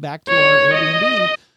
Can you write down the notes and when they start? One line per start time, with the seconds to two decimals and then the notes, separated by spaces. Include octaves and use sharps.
0.29 C#5
0.74 D#5